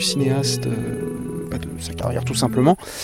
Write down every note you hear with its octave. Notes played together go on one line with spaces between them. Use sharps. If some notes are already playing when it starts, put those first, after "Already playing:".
Already playing: F#3 B4
A4
B2 G#4
B3 G#4
B3
E3
E3
E2
E2
B2
A3
B2 G#4